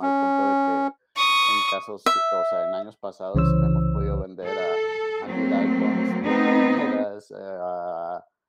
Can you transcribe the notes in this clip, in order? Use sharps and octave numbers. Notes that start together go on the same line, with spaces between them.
C#4
C#6 D#6
E5
C2 C#3 E3 C5 C#5 E6
A4
F#3 A3 A#3 C4
A3 B3 C4 D#4